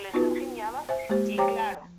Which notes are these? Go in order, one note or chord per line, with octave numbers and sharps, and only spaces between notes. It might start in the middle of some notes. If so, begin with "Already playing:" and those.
B3 D#4 F4 F#4 B4
C5 E5 G#5
G#3 A#3 G4 C5
G4 C5 C#5 G5 A#5 D6